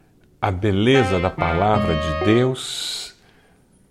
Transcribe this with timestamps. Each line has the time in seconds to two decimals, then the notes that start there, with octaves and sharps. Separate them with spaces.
0.93 C4
1.38 D#3 F3
1.74 B2 G#3 C#5 D#5
2.21 F#4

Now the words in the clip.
a beleza da palavra de Deus,